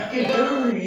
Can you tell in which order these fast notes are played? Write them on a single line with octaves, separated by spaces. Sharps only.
C#5 G4 C5 A4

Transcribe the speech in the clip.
y a quelqu'un, il